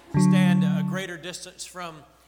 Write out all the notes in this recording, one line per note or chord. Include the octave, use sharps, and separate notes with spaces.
D3 F#3